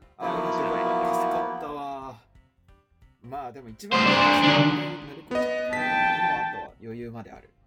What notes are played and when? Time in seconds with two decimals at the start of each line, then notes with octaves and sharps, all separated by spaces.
0.21 F3 F#3 A#3 B3 E4
3.93 A2 C5
4.07 D4 C5
4.44 D#3 D4
5.31 B3 D#5
5.73 G5 A5 B6